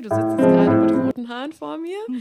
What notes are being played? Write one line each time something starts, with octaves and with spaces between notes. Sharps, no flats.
A2
F3 G#3 C4
A2
C4